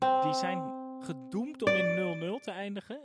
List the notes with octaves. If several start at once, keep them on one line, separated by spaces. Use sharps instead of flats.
C4
D5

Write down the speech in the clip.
die zijn gedoemd om in 0-0 te eindigen.